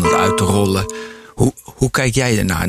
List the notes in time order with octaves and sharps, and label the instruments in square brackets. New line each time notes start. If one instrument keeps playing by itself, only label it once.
[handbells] A#3 A4 B5 C6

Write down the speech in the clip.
dat uit te rollen. Hoe, hoe kijk jij ernaar?